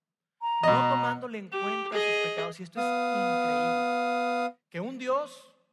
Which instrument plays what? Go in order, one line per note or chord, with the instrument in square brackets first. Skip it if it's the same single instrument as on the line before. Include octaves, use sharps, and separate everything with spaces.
[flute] A#5
[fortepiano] B2 D#5
[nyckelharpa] G4
G#4 D#5
[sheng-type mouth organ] B3 F5 D#6